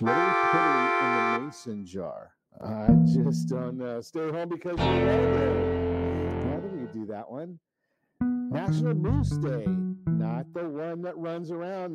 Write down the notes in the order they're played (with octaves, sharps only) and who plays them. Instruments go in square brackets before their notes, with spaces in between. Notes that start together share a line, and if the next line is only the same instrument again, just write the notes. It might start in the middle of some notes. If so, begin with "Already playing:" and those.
[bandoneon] F4 G4 A4 G5 D6
[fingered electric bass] E3 A#3
[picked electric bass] F1 C3 [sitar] E2 A3
[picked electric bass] B3
D#3
G1
D3
F#3
E3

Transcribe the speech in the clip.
What are we putting in the mason jar? I just don't know. Stay home because you're well day. Yeah, I think we could do that one. National Moose Day, not the one that runs around.